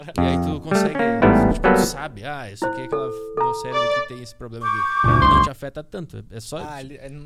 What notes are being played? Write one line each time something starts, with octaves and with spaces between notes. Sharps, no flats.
F2
G3 A3
A#3 C#4
A1 G#2 G3 A3 B3 E4
F#3 G3 A#3 B3 A4 B4
E4 C5
A4
A4 A#5
D5
C#6 D6 G6
F#1 D2 A#2
C2 C6